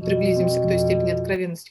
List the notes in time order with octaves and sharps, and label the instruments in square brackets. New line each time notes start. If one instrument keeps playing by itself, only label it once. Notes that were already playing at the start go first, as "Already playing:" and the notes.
Already playing: [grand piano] F2 [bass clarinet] B2
[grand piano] G3
C4
F2
F3